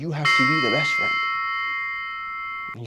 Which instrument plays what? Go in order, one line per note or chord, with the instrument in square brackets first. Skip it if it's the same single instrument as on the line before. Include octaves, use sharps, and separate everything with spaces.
[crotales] C#6 E6 A#6 C7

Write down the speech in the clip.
you have to be the best friend. You